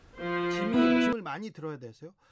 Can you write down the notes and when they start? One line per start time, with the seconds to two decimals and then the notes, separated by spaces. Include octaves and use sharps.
0.19 F3 C5
0.74 B3 E4 B4